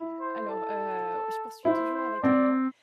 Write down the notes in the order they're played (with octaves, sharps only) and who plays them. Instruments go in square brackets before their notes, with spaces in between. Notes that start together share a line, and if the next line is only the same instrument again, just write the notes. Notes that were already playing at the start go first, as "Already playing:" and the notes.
Already playing: [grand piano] E4
[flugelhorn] C5
A4
[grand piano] E4 [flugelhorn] C5
[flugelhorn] C5
[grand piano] C4 [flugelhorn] D5